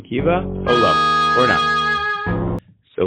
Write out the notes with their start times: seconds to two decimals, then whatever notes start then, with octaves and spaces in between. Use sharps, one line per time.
0.18 F#1
0.68 D#2 G#4
2.26 E1 A1 F2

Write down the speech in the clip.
Akiva, oh lo, or not. So